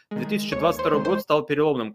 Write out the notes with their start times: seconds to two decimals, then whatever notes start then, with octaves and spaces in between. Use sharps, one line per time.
0.11 D#3 G#3
0.52 D#2 C#5 C#6
0.79 C5 C6
0.93 D#3 G#3
1.05 C5 C6